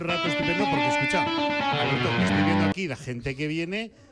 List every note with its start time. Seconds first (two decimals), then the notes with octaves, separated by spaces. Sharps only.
0.10 E4
0.26 D4
0.43 D4
0.60 C#4
0.77 D4
1.27 E4
1.38 D4
1.50 D4
1.61 C#4
1.72 D3
1.84 C#3
1.95 B2
2.06 A#2
2.18 F#2
2.29 G2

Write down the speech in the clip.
rato estupendo, porque escucha, Alberto, estoy viendo aquí la gente que viene.